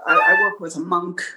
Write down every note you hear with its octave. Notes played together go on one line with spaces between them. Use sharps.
F6
D#6
A5